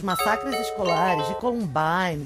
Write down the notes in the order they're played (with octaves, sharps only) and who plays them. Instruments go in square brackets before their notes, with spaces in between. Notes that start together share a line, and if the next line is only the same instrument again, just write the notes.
[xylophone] E6
G#4 C#5 F#5 D#6
A4 D#5 F#5
G#4 D#5 F#5 C6
C6
A5
A4 C5 D#5